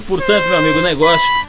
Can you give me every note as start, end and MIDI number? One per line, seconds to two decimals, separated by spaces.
0.21 0.92 72
1.03 1.41 83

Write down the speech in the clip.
Portanto, meu amigo, o negócio